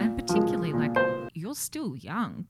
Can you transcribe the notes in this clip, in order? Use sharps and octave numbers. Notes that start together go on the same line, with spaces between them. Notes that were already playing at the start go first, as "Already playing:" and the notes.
Already playing: A#2
F3
G#3
A#2
C5